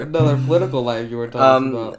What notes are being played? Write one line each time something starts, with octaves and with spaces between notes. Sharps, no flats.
C3 D4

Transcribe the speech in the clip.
another political life you were talking Um, about.